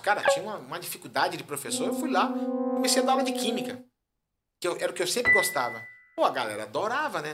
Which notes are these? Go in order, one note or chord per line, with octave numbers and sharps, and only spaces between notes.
C#5 G5 G#5 G6 G#6
B3 C4
B6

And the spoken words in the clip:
Cara, tinha uma, uma dificuldade de professor. Eu fui lá, comecei a dar aula de química. Que eu- era o que eu sempre gostava. Pô, a galera adorava, né?